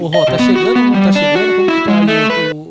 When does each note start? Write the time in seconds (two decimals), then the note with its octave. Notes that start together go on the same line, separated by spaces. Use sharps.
0.14 D#5
0.27 C3
0.39 B3
0.56 F#4
0.76 B3
0.94 G3
1.15 D4
1.35 F#4
1.68 E4
1.88 G#3
2.08 A3
2.30 B4